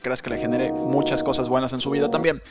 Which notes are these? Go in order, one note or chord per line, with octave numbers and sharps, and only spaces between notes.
C#2 B2 A#3 D#4 F#4
C#2 B2 F#3 A#3